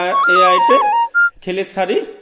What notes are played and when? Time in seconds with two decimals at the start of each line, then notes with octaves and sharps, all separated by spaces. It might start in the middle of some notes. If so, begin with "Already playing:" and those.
0.12 C#6
0.24 F6
0.36 D#6
0.47 C#6
0.58 A#5
0.70 C#6
0.82 G#5
0.93 A#5
1.15 F6